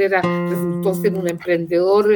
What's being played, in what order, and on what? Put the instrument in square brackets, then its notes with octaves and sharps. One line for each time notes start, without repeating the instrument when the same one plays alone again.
[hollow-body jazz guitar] F3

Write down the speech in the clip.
era, resultó ser un emprendedor